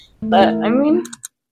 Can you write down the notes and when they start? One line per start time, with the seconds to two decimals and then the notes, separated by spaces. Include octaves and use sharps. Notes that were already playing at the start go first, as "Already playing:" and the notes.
0.22 A3
0.32 A#4
0.41 E4